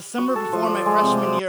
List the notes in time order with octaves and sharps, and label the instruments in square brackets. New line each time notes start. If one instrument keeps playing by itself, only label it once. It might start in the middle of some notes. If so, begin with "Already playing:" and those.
[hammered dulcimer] F#4
A4
F3
D5
G#3
C3
D5